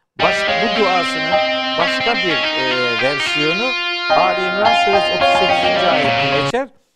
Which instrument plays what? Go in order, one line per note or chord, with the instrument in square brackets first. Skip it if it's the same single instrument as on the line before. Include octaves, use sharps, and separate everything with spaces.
[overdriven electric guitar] G3 [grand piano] D#5 G5
[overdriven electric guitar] G#3 [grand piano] C#5 F5
[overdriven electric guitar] C4
[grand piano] D#5 G5
[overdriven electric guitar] C#4
C4
C4
C4
C#4
D#4
F4
G4
D#4
F4
[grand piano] D#5 G5
G5
[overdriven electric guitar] F4 [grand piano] F5 G#5
[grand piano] D#5 G5
[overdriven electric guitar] F4 [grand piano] C#5 F5
[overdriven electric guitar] F4 [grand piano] F5 G#5
[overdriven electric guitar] C#4 [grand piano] D#5 G5
[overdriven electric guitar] A#3 [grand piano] D#5 G5
[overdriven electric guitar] G3 [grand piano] C#5 F5
[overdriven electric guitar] C3
[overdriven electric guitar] A#2 [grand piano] C#5 F5
[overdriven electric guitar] C#3
[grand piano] C#5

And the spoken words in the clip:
baş, bu duasının başka bir e, versiyonu Ali İmran suresi 38. ayette geçer.